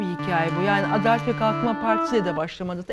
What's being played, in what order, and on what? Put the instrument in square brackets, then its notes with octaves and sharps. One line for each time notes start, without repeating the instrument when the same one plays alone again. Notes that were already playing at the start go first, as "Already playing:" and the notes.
Already playing: [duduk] D4
[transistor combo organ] D3
[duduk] E4
D4
E4
D4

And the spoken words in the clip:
bir hikaye bu. Yani Adalet ve Kalkınma Partisi de başlamadı.